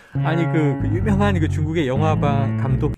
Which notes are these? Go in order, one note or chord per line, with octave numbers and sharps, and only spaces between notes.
C#3
G#1
F#1
G#2
A1
A2
B1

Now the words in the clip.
아니 그, 그 유명한 그 중국의 영화 감독